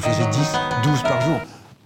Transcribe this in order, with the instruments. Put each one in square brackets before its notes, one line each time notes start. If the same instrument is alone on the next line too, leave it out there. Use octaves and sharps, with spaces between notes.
[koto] D#3 [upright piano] D#5
[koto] F#3
D#4
B3
B3
B3
[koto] A#4 [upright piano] E5
[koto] A#4